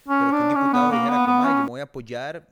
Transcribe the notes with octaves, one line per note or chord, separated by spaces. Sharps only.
C#4
D4
C#4
B3
A#3
B3
B3
C#4